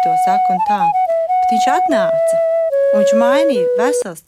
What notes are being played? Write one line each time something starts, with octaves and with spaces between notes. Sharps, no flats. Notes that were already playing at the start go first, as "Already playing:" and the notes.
Already playing: F#5
A5
G#5
G#5
F#5
E5
F#5
E5
C#5
B4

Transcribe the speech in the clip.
to saka un tā. Bet viņš atnāca un viņš mainīja veselas